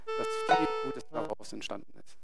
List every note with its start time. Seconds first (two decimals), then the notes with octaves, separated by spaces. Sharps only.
0.08 A4
0.49 A4 B4 F#5 A#5
1.13 D#3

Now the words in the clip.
dass viel Gutes daraus entstanden ist.